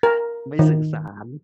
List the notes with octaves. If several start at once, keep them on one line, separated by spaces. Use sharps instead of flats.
A#4
D#3